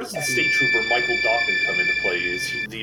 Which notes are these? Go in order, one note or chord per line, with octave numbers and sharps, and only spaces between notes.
A6 D7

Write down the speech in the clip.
does the state trooper Michael Dawkin come into play? Is he the